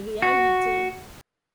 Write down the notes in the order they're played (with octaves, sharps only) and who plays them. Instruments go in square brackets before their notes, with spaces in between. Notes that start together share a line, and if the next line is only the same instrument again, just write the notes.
[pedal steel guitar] F#4